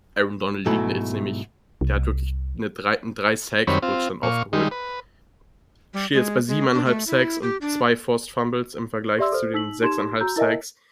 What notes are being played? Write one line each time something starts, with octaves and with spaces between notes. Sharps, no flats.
G#2 B2 F#3 A3 E4
C2
F#2 D#3 G3 C4 C#5 B5
C4 F4
A#2 F5 C#6
D#3 G3 G#3 D#4
B4
G3
G#3
G#3
D4
A3
E4
G4
D4
G4 D5 E5 C6 E6
A4 C5
D#4 E6 B6 F#7
D#4 G4 C6 G#6 E7
F#4 A#5 E6 G6
E4 A#4 D#5 E5 G#5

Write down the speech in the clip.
Aaron Donald liegt jetzt nämlich, der hat wirklich eine 3, einen 3 Sack Rückstand aufgeholt. Steht jetzt bei 7,5 Sacks und zwei Forced Fumbles im Vergleich zu den 6,5 Sacks